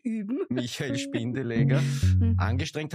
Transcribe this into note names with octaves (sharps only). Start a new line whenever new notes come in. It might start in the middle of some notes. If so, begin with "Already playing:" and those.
C#4
C#3 A#3
F#2